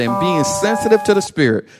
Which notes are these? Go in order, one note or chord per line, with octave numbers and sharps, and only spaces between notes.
G3
G#5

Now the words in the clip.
and being sensitive to the Spirit.